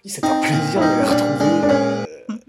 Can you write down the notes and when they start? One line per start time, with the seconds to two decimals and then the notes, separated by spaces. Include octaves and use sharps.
0.23 C4 D#4
0.52 A#2
0.76 E4
0.81 G3 D#4
1.00 C#4
1.10 A#2 D4
1.40 G#3 D4
1.63 D4
1.69 A#2 C#4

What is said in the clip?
C'est un plaisir de les retrouver euh,